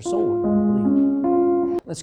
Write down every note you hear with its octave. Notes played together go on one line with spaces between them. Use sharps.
F4
G#3
C#4
F4
F4